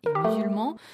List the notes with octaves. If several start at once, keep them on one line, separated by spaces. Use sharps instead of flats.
A#4
G4
A3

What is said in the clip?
et musulmans,